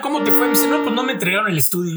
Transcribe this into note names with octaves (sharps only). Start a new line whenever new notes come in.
D4 A#4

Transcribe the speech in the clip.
¿Cómo te fue? Me dice, no, pues no me entregaron el estudio.